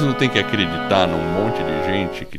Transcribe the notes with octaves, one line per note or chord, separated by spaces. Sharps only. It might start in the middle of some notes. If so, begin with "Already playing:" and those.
Already playing: C#3 G#3 B3
B2 F#3 C#4 G#4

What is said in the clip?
não têm que acreditar num monte de gente que